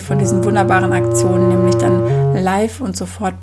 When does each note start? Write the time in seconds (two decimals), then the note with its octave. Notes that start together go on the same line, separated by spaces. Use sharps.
0.08 C#3
0.23 A#2
2.09 C#3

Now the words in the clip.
von diesen wunderbaren Aktionen nämlich dann live und sofort